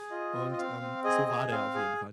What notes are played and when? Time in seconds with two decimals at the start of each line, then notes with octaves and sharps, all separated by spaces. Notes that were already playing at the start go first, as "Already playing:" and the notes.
Already playing: G#4
0.11 F4 D#5
0.34 C4
0.51 D#5
0.58 C4 F5
0.81 C4
1.04 G#4 D#5
1.28 G#4
1.51 C4 F5
1.75 G#4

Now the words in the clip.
Und ähm, so war der auf jeden Fall.